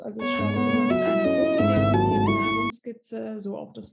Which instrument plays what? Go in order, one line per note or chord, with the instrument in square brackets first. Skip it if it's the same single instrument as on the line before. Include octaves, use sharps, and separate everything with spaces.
[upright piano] B3 [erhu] C#5
[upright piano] G#2
[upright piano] B3 [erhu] C#5
[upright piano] B3
[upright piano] F#3 [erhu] E5
[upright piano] E4
[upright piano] C#4 [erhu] D#5
[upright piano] E4
[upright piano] G#2 [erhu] E5
[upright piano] G#1
[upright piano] F#3 [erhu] A5
[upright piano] G#2
[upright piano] E4 [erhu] C#6
[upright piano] E4